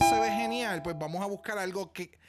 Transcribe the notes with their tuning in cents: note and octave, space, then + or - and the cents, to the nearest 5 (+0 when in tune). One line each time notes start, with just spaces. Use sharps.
E4 +25 G5 +45